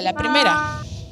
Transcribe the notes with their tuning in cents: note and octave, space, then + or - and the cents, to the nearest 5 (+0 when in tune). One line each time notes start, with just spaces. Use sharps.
D4 +45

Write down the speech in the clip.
La primera,